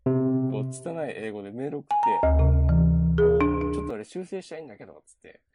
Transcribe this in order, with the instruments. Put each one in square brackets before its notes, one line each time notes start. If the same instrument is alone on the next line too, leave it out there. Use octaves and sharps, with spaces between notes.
[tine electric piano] C3
[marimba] G#5
A#5
D2
C3
E3
G#4
D4
D4